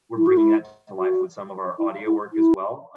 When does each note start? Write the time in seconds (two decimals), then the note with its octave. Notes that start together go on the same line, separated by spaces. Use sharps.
0.17 E4
0.27 F#4
0.37 E4
0.98 F#4
1.78 E4
2.06 E4
2.33 E4